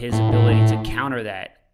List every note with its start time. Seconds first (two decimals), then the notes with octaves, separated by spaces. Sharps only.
0.12 A2
0.32 A2
0.52 A2